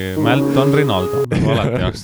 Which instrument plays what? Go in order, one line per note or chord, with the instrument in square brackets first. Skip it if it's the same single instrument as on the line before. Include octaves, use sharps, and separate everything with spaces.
[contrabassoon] D#3
[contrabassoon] C#3 [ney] D#4
[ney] F#4
A#4
[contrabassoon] C#3 [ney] G#4